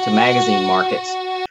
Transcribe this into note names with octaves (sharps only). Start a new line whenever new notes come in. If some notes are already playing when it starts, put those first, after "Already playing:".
Already playing: F#4
F#4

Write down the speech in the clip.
to magazine markets,